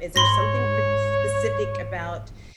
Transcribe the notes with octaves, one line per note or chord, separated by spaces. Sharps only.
G#2 C#5 B5 C6 A#6